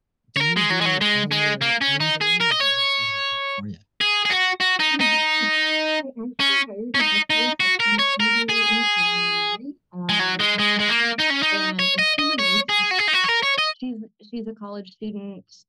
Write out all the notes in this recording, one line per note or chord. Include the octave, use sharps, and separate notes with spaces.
C#5
A#4
G#3
F#3
G#3
F#3
G#3
G#3
A#3
C#4
D#4
G#4
A#4
D#5
C#5
G#4
G#4
F#4
F#4
D#4
D#4
C#4
C#4
D#4
D#4
F#4
A#4
C#5
A#4
G#4
G#3
F#3
G#3
G#3
G#3
A#3
D#4
C#4
D#4
C#5
D#5
D#5
C#5
G#4
F#4
G#4
D#4
F#4
C#5
A#4
C#5
D#5